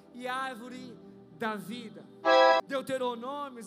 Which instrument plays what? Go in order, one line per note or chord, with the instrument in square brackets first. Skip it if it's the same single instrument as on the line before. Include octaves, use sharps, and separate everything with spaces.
[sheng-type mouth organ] E4 G4 G#5 [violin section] C5 E5 G#6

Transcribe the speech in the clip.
e a árvore da vida. Deuteronômios,